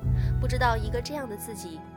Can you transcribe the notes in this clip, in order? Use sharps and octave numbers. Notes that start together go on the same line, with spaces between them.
G#1 C#2 F#2 B2